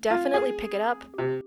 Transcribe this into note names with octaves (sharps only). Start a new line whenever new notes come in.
F4
G#4
C3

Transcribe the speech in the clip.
definitely pick it up.